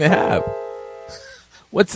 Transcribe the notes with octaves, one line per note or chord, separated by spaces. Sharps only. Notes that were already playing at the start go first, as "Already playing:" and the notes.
G#4 A#4 C5 E5 A5